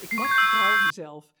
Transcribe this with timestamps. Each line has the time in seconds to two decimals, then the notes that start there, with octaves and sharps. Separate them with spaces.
0.11 C7
0.18 C#6
0.25 G#6
0.31 G6
0.38 E6